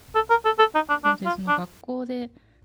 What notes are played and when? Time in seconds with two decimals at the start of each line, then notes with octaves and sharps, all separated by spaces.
0.15 A4
0.30 A#4
0.45 A4
0.59 A4
0.75 D#4
0.89 D4
1.04 D4
1.26 F4
1.48 D4